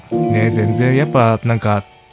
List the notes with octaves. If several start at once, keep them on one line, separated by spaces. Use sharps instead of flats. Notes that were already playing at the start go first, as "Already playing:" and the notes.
D#3 E3 A#3 F4 D5